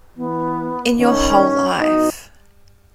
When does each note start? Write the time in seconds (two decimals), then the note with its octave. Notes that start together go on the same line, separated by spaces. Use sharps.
0.17 E3 B3
0.97 D#3 C#4
1.79 B2 D#4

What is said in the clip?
in your whole life.